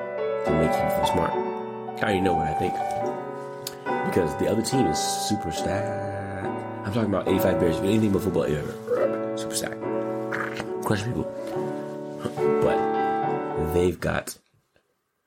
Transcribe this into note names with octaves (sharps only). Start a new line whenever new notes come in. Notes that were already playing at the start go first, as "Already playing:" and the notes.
Already playing: B2 G3 B3 B4 C#5 D5 E5
A4 C#5
B2 G3 B3 C#5 E5
G5
D5 F#5
F#5 A5
B2 F#3 A3 F#5 A5
F#5
G5
B2 F#3 A3 F#5
G5
F#5
G5
F#5
G5
D5 F#5
C#3 F#3 B3
C#3 F#3 B3 G4 B4
C#3 G3 B3 G4 B4
G4
C#3 G3 B3 D4 F#4
A2 F#3 B3
A2 F#3 B3 C#4 E4
B2 A3
B2 A3 C#4 E4
B2 F#3 A3 C#4 E4
B2 F#3 A3
C#4
D4
E4
D3 F#3 A3 D4 F#4
D3 F#3 A3 F#4 A4
E4 G4
E4 G4
D3 F#3 B3 F#4 A4
F#4 A4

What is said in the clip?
To make you feel smart. I already know what I think. Because the other team is super stacked. I'm talking about 85 Bears. If anything about football, super stacked. Question people. But they've got